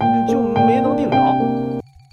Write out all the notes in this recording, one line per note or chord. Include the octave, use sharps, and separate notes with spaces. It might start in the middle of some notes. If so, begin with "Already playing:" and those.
A#2 G5
A#3
A#2 G5
D4
C3 G5
A#3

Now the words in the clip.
就没能定着。